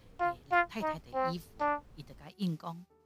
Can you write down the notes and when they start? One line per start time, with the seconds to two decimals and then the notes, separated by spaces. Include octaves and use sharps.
0.20 F4
0.51 F4
0.82 D#4
1.14 C4
1.60 D4